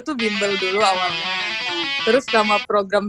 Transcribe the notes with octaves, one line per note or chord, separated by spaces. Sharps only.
G#3
A3
D4
B3
G#3
F#3
E3
F#3
G#3
A3
B3
D4
C#4
E3
A3
B3